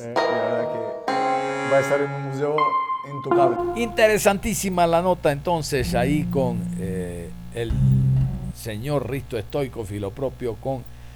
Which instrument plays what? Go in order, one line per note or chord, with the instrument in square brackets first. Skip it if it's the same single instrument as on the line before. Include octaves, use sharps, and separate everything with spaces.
[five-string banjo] E3 A#4 D#5
[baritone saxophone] C#3 [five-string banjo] C4
[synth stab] C6
F4
[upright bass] A#2 F3
C3 G3
F3 F#3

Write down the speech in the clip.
eh. De verdad que va a estar en mi museo intocable. Interesantísima la nota entonces ahí con eh, el señor Risto Stoico, filo propio con